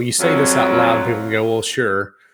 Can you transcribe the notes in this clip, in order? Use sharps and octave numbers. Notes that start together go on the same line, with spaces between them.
F2 F#3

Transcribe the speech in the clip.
You say this out loud, and people can go, "Well, sure,"